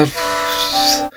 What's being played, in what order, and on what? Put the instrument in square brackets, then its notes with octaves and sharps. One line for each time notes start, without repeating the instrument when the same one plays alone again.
[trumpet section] D4 B4 E5
[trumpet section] C4 D4 [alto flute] G5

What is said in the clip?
Äh,